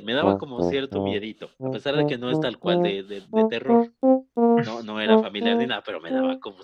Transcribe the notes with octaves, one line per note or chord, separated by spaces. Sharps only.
G2
F2
G2
C3
D3
D#3
F3
A3
A#3
C4
A#3
A3
A#3
C4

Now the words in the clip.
me daba como cierto miedito a pesar de que no es tal cual de, de, de terror no, no era familiar ni nada, pero me daba como